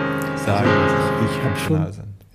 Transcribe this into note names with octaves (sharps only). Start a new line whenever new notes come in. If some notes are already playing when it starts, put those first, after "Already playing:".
Already playing: F2 C3 D#3 G#3 C#4
F2 C3 D#3 G#3 C#4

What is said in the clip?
sagen, also dass sie ich, auch ich funktional sind.